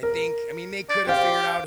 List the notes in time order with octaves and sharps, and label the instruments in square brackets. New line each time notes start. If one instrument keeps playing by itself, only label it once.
[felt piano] A#4
[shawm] D5
[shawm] G4 [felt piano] C5 F5